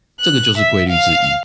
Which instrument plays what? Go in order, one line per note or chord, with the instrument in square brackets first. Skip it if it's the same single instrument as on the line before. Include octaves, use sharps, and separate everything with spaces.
[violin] F#6
E5
F5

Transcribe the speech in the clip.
这个就是规律之一。